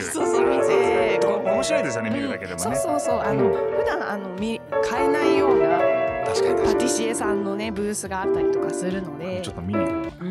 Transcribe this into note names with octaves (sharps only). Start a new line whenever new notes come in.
F4 A4
G4 A#4
A#4 D5
A4 C#5
G4 A#4
F4 A4
A4 C#5
A#4 D5
A#4 D5
C#5 E5
C#5 E5
F5
C#5 E5
D5 F5
C#5 E5
A4 C#5
G4 A#4
A4 C#5
A#4 D5
A4 C#5
F4 A4
E4 G4
E4 G4
G4 A#4
E5
F5
C#5 E5
A4 C#5
G4 A#4
F4 A4
E4 G4
D4 F4
E4 G4
E4 G4
E4 G4
D4 F4
C#4 E4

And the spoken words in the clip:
そうそうあ見てそうですね面白いですよね見るだけでもね。うんそうそうそうあの、うん普段あの見買えないような確かに確かに。パティシエさんのねブースがあったりとかするのでちょっと見に行こうかな。